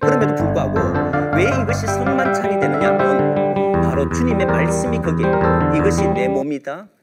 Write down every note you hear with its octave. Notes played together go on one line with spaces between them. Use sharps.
D3 A4 C5
D3
G1
G1
F2 A4 C5
D3 A4 C5
D3 D5 F5
G1 D5 F5
F5
G1 C5 E5
G1 D5 F5
G3 E5 G5
G3 D5 F5
F5
G3 E5 G5
G3
D3 F5
E5
G3 D5 F5
G3 C5 E5
D3
G3
G3
E2
E2
E2
G3
C5
E2 A#4 D5
G3
E2
E2
G3 C5
A#4
E2 A4 C5
D3
E2
G3
G3